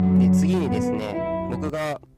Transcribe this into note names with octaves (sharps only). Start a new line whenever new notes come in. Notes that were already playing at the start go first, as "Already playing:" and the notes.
Already playing: F#2 D3 F#3
B3
F#2 F#3 E4